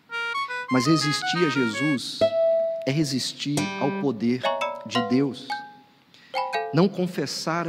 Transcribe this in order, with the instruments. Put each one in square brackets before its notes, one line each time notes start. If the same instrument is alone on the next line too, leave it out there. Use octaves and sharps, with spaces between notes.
[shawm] A#4
C#6
B4
C6
D#5
G#4
F#5
D#4
A#4
C#5
[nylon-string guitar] E5
[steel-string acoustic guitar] G3
[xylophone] C#5 D#5 E5 G#5 A#5 C#6
D5 A#5 B5 E6 C#7 E7
B4 F5 F#5 C6
G#5 G6
C5 G5 G#5 B5
A4 F5 G#5 G6 D#7